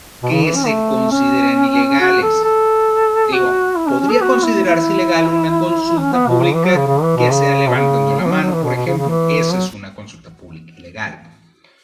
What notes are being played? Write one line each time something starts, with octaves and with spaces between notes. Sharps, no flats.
B2
C#3
E3
C#4
A3
C#4
F#4
A4
A4
F#4
E4
C#4
C#4
A4
F#4
E4
E4
C#4
B3
B2
C#3
E3
F#3
C#3
C#3
E3
B2
C#3
B2
C#3
F#3
E3
F#3
F#3
E3
B2
B2
C#3
C#3
E3
F#3